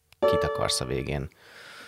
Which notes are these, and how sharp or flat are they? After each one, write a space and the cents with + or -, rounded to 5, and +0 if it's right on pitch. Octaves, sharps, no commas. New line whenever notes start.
A4 +5 D5 -35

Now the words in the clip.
kit akarsz a végén.